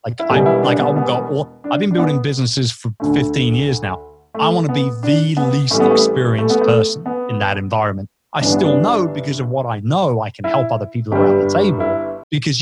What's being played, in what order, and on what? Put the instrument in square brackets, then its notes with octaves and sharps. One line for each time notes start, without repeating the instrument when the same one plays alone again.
[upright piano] E4
E1 E2 B2 G3 G4
E4
D4
B3
B3
D4
D4
B3
D2 D3 A3
A3
B3
D4
B3
A1 A2 E3 G3 A3
B3
A3
A3
B3
A3
B3
G1 G2 E3 G3 D4
B3
D4
E4
G1 G2 G3 G4
E4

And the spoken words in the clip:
Like I, like I will go, or I've been building businesses for 15 years now. I want to be the least experienced person in that environment. I still know because of what I know, I can help other people around the table because